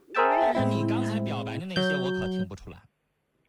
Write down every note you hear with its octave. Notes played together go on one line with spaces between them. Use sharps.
G#4 A#4 C5 E5 G5 A5
A2 G#3 C4 E4
F#3 G6